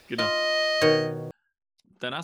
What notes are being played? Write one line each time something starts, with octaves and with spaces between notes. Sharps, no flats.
F4 D#5
B2 D#3 C#5